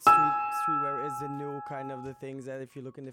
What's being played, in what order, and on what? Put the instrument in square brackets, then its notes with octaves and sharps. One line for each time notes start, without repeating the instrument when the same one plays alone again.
[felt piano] G#5 E6